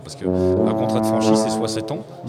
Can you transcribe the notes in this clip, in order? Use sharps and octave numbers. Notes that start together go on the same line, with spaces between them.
F#2
A2
A2